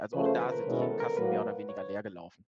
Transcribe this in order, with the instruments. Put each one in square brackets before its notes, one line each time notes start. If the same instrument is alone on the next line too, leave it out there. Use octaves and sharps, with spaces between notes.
[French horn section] C#3 F3 A3 [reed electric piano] B4
[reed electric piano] C5
B4
A#4
[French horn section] B2 G#3 C#4 E4
[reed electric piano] A4
A#4
[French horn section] A2 F#3 A#3 [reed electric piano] B4
[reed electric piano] C#5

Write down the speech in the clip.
Also auch da sind die Kassen mehr oder weniger leer gelaufen.